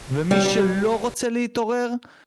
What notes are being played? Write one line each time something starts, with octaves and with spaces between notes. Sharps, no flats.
G3
G3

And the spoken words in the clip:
ומי שלא רוצה להתעורר,